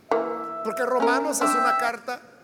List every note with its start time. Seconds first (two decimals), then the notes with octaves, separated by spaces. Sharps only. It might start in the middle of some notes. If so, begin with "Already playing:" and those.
0.11 E3 A#3 E5
1.00 C#4 A#4
1.41 C4 D4 E5 G5